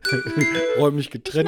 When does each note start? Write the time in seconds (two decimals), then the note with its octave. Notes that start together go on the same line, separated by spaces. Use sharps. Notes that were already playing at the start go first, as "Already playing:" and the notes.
0.05 G4 F#6 D7
0.24 E4
0.41 C7
0.55 B4
0.68 A4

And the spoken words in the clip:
räumlich Ich getrennt.